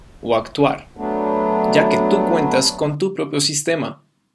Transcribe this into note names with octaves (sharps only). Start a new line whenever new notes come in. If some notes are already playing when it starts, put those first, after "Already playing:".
F#3 A3 B3 D4